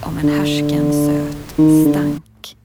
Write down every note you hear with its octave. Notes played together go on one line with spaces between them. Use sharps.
D3
D#3
D3